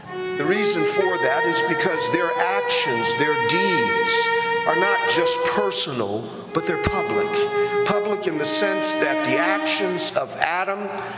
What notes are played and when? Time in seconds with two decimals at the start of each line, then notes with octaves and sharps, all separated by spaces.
0.09 F#4
0.55 G#4
1.01 A#4
1.93 B4
2.85 A#4
4.68 A#4
5.14 B4
6.52 G#4
8.35 D#4